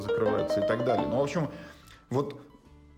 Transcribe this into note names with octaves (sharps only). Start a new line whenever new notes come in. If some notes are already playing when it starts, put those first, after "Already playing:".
Already playing: G3 D4
A#4
A3 C4 D#4 C5
D5
D#5
D#5
F4
D5
F5
A3 D4 A5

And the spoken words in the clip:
закрываются и так далее. Ну, в общем, вот